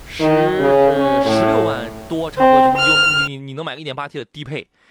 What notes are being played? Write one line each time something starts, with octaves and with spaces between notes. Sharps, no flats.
D#3
C#3
C#4
A2
C4
F6